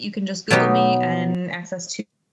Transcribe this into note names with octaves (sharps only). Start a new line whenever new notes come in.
B2 F#3 B3 D#4 G4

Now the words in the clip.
You can just Google me and access to